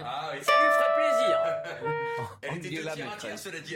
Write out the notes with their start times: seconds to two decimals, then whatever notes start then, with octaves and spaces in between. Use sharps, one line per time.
0.48 D5 E5
1.83 A#4